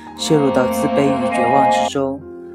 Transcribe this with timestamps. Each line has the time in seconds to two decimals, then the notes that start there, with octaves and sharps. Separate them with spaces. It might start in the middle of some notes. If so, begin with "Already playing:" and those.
0.20 A3 A#3 C4
1.32 D#5 F5 G#5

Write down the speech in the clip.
陷入到自卑与绝望之中。